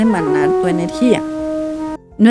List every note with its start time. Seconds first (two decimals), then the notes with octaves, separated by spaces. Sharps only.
0.01 B4
0.10 A#4
0.19 G#4
0.27 F#4
0.71 D#4
0.89 D#4
1.76 D#4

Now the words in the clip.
a emanar tu energía. No